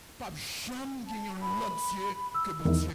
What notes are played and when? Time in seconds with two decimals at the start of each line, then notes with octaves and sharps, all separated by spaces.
1.07 A5
1.41 B5
2.35 E6
2.65 E2 D#3 E4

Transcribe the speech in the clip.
pas jamais gagner l'autre Dieu que bon Dieu